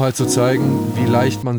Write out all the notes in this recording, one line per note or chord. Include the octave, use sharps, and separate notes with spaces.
C#3 F#3 B3 D#4
G#2 F3 A#3 D#4
G#2 F3 A#3 D#4